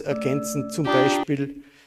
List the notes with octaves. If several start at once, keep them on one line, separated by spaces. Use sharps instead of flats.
A3 D5 E6
D4 F4 G4 A#5 D#6